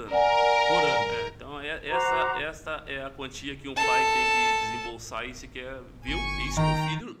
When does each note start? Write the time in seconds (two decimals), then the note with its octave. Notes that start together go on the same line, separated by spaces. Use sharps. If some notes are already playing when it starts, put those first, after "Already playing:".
0.11 A#4 D5 F#5 G#5
1.90 F#4 C5 A#5 D6
3.76 A4 A5
6.08 G1 G#5 C#6
6.57 D#3 G5 A#5